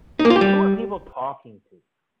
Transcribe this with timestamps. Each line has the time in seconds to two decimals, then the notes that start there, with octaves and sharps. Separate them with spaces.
0.19 D#4
0.25 A#3
0.30 F4
0.36 G4
0.41 G3